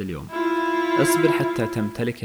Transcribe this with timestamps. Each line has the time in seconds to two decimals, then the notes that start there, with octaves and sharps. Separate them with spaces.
0.30 E4 F4